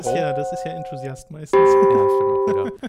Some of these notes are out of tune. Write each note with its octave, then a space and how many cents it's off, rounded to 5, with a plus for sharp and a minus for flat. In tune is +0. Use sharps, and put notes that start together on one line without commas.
C5 +20 F#5 +0
G4 +0 C5 +0 B5 +0